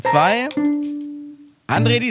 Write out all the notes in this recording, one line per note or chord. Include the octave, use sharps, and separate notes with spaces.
C5 A5 A#5
D4
A#2 D4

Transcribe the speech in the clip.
2. André die